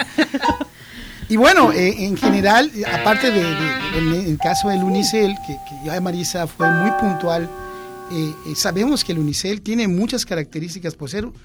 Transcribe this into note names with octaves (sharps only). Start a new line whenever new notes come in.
B4 G#5 A#5 B5
G#2 C#3 D#4 E4 A#5
C4 C#4 D#4 E4
A#2
C4
E4
G3
C4
G3
B3
F#5 G5
F#4 D5 G5